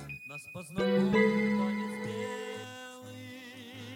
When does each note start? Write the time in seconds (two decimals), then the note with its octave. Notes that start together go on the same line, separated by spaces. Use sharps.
0.09 D#7
0.78 G3 F#4 B4
1.13 G#3 A4 B4 B5 B6 C7